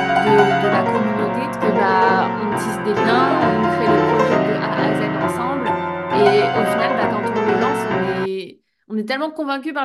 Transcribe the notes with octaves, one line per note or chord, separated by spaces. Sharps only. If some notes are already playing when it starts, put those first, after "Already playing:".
Already playing: C#2 C#3 F#3 F#5
F5
F#5
C#2 C#3 F#3 A5
F#5
F5
D#5
C2 A#2 F#3 C#5
A#4
C5
C2 A#2 F#3
C2 A#2 F#3 C5
A#4
A4
A#4
C2 A#2 F#3
C#2 C3 F3
C#2 C3 F3 A4
F#4
F4
D#4
F#2 D#3 F#3 F4
F4
F#2 D#3 F#3 F4
A4
A#4
C5
C2 C3 D#3 F#3 D#5
C2 C3 D#3 F#3
F#2 F3
F#2 F3 A5
C#2 C3 F#3 A5
F5
F#5
F5
C#2 C3 F#3 D#5
D#5
C#5
C5
C2 A#2 F#3 A#4
A#4
A4
C2 A#2 F#3 F#4
A4
C#2 C3 F#3